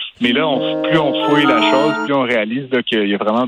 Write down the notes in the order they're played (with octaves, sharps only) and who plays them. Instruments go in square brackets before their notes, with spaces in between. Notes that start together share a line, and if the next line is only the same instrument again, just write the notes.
[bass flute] C4
[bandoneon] D#3 [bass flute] C5
[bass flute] D#4 [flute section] G#4 A5 E6
[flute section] F#5 D#6 F6
[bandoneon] A3 F6 [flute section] A#5